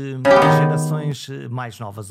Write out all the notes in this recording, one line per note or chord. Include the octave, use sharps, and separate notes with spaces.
C#3
G4
B3
D#3